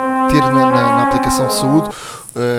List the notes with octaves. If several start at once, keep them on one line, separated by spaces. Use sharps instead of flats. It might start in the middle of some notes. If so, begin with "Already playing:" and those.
Already playing: C4
C#4
C4
G#3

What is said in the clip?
ter na, na, na aplicação de saúde